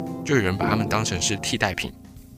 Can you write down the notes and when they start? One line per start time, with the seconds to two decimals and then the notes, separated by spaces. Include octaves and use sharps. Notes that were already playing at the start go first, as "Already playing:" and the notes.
Already playing: F2 C3 E3
0.60 E1 D#2 C#3 F3 A3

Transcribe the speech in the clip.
就有人把它们当成是替代品。